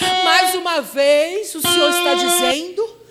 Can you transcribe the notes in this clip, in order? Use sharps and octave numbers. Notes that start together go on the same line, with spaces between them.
F#4
F4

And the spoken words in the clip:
Mais uma vez, o Senhor está dizendo